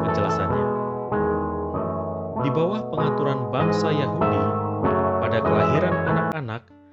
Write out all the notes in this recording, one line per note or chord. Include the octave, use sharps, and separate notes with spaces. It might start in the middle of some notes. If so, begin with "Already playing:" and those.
Already playing: F#2 E3 A3
A4
A4
B2 G#3
E2 D#3 G#3
F#2 E3 A3 D#5
B2 A3
B2 G#3 D#5
G#2 E3 G#3 D#5
G#2 D#3 A3 E5
F#2 C#3 F#3 A3
F#2 E3 G#3 D#5
E5
D#5
C#5
G#2 E3 A3 B4